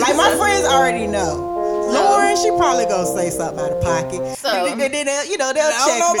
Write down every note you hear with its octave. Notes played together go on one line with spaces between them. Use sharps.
E2
E2
F3
E2
F4
G#3
C4
F4
F3
F3
C2
C2
F3
C3
C4